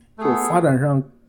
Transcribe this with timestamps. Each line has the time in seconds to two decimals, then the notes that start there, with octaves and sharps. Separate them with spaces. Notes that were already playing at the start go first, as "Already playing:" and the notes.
0.18 A3
0.21 G#4
0.24 B3